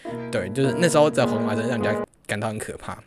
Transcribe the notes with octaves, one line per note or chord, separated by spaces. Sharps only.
B2 A#3 E4
B2 A#3 E4
A#2 G#3 B3
A#2 G#3 B3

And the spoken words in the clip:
对，就是那时候在皇马，真的让人家感到很可怕。